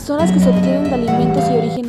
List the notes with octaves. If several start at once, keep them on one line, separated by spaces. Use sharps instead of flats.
D3 F#3 B3 E5
D#5
D#5
E5
E5
A2 E3 G3 F#5
F5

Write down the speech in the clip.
son las que se obtienen de alimentos y origen